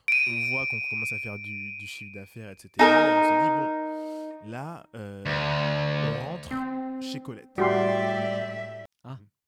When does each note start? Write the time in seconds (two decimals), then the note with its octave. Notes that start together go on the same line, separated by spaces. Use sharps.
0.08 D7 D#7
2.79 D#4 A4 A#4
5.26 D2
6.51 C4
7.58 A2 G3 F#4 G4 D5 E5 G5 C6